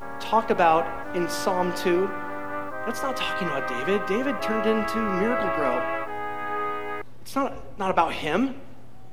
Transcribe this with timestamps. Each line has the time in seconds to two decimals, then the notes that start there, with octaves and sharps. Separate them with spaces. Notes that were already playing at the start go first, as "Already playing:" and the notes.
Already playing: G3 A#3 C#4
1.01 G3 B3 D4
2.69 C4 D#4 G4 C5 D#5
4.38 C#4 E4 G#4 C#5 E5
6.05 B3 D#4 G#4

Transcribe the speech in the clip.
talked about in Psalm 2, that's not talking about David. David turned into Miracle-Gro. It's not, not about him.